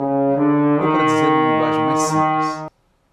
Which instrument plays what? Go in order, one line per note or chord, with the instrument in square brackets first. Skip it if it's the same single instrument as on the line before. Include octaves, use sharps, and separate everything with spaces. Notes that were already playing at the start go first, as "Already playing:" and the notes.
Already playing: [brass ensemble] C#3
D3
D#3
D#3